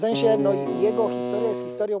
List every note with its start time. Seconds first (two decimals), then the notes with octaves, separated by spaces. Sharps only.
0.11 C#3
0.38 C#3
0.66 B2